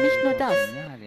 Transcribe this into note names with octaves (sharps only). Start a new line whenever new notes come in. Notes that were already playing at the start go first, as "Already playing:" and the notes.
Already playing: C5
C#5